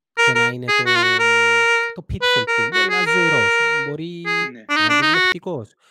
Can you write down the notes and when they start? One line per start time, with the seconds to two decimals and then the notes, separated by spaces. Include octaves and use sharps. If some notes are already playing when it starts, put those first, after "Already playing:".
0.18 A#4
0.35 A#4
0.68 G#4
0.86 F#4
0.96 F4
1.03 F#4
1.19 A#4
2.22 B4
2.48 A#4
2.73 F#4
2.90 G#4
3.07 A#4
4.26 G#4
4.70 D4
4.76 D#4
4.89 D4
5.02 D#4
5.14 F#4